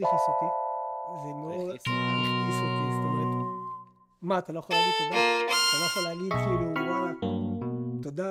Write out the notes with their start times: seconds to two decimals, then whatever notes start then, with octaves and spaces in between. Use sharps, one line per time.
0.02 C5 D5 E5 F5 A5 B5
1.87 B2 F#3 A#4 C6
4.71 A4
5.12 A#3 F4
5.49 C6 F6
6.31 B1 G#4 D#5 E5 C#6
6.76 C4 E4 F#4 B5 C#6 F6
7.22 G2 F#3 A#3
7.61 B2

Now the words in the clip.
הכעיס אותי. זה מאוד... הכעיס אותך? הכעיס אותי, זאת אומרת, מה, אתה לא יכול להגיד תודה? אתה לא יכול להגיד כאילו, וואלה, תודה